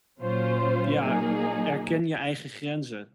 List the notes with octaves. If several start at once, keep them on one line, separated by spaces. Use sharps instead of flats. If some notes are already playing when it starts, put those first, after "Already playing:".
A#2 F#3 C#4 F4 C5
A#2 F#3 A#3 D#4 G#4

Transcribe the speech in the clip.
ja, erken je eigen grenzen.